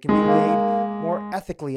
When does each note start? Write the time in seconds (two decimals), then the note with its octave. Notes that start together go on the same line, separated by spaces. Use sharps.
0.09 D#3 G#3
0.27 A#3
0.47 A#3